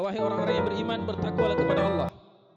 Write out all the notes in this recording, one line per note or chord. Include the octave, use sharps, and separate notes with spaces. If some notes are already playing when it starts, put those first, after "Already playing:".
A2 A4
F3 C#5
B4
G2 A#4
E3
F#2
D3 F3
E2 B4
C#3 E3 B4
C#5
F2 D5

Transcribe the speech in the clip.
Wahai orang-orang yang beriman bertakwalah kepada Allah.